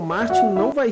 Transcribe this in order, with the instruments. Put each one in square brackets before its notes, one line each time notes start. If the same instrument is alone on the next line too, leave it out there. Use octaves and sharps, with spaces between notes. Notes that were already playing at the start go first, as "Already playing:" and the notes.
[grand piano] D5
E5
F#4 F#5
E4 E5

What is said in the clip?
Martin não vai